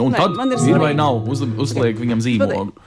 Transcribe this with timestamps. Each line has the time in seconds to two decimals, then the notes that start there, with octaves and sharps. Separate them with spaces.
0.22 D#6
0.54 B2 D#3 A#3 B3 F#4 G#4
0.94 A2